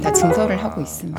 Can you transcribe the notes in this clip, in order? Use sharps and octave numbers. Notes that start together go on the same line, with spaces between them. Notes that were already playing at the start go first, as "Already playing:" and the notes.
G#4
F#4
F5
B4